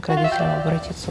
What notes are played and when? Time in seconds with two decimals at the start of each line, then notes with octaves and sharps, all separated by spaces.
0.09 F#4
0.17 F4
0.24 E5
0.32 G5
0.39 D5